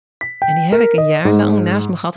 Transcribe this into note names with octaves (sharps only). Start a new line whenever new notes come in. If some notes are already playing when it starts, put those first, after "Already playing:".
B6
G5
A#4
D#5
G#2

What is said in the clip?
En die heb ik een jaar lang naast me gehad.